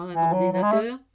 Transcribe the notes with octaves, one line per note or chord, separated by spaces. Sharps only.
E3
F#3
F#3
G#3
A3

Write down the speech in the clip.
un ordinateur?